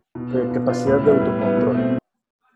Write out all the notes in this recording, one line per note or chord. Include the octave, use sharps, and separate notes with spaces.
B2
B3 D4 F4
B2
B3 D4 F4
A2
G3 B3 E4
A2
G3 B3 E4
B2
A3 C4